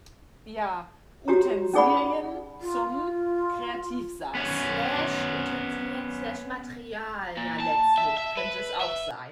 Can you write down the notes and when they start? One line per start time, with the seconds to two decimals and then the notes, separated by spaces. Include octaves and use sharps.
1.28 F#4 G4 C#5 A#5
1.74 C#4 D#4 G#4 D5 F#5 B5
2.61 F4
4.35 B3 C#4
7.37 A#2
7.60 A5
7.98 E5
8.17 E5
8.37 B4
8.81 E5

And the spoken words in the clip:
Ja, Utensilien zum Kreativsein. slash Utensilien slash Material. Ja, letztlich könnte es auch sein.